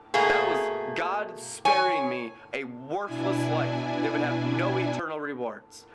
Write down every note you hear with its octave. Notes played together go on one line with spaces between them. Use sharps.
B2 A3 A#3 G#4
C#5 G#5
B2 D4 E4 G#5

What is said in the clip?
that was God sparing me a worthless life that would have no eternal rewards.